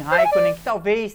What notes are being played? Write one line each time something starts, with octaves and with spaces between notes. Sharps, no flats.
C5
E5
G#5
D5